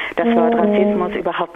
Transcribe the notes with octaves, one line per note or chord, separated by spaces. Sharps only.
A#3
G#3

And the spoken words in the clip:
das Wort Rassismus überhaupt